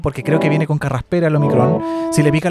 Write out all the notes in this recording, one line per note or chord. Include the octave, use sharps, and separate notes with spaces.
B2 G3 C#4 E4
G2 D3 F#3 A3 E4
F#4
E4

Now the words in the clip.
porque creo que viene con carraspera el Omicron, si le pica